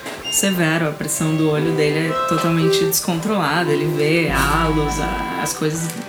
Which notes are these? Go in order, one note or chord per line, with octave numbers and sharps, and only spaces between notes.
F7
C#5
B3 G4
C5 E5
G4
C3 F4 B4
G#1 D#3 F3 E4 F#5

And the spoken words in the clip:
severo, a pressão do olho dele é totalmente descontrolada, ele vê halos, as coisas,